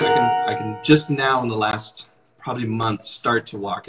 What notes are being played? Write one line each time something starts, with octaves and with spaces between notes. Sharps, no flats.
A#4 F#5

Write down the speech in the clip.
I can I can just now in the last probably month start to walk.